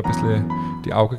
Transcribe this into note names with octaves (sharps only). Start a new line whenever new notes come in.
F#2 E3 B3 A#5
B5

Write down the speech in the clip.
ein bisschen die Augen